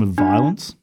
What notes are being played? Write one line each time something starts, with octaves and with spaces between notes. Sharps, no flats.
D4